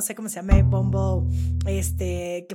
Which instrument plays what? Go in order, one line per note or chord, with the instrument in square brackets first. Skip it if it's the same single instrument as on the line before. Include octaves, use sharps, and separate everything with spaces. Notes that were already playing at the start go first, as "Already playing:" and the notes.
[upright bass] E2 B2